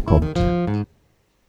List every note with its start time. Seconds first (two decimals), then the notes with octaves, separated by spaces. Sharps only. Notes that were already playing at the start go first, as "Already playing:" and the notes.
0.08 E4
0.22 D#3
0.36 F3
0.67 G#2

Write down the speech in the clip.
kommt.